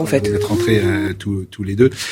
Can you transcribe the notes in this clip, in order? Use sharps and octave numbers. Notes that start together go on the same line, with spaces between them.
G#4
D#4
F4
F4
D#4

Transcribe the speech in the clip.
en fait. Vous êtes rentrés euh, tous, les deux.